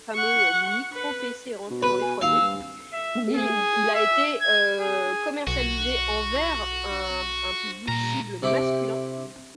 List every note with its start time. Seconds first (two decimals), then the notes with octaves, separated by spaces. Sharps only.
0.15 F#5 C#6
0.94 B4
1.70 B2
1.83 B4
2.02 G#5
2.22 D#2 F5 E6
2.41 G2
2.93 E5
3.35 G#4
3.94 E5
4.41 G#6
4.80 G#4
5.47 B1 F#4
7.88 G2 A#2 A#5
8.42 C3 E4 G4 D6